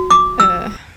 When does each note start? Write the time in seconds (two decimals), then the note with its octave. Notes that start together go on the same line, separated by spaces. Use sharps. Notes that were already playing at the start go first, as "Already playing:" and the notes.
Already playing: F#4
0.10 D6
0.40 E6